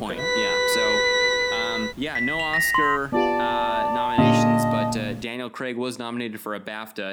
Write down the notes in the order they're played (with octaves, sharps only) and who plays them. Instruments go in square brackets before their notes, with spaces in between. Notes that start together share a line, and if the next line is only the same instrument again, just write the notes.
[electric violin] B4 B6
[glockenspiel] B6
F7
A#6
C6
[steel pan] B3 F4 G4 [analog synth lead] D5 [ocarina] A5
[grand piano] A#2 [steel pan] D3 C#4 G4 [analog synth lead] D#5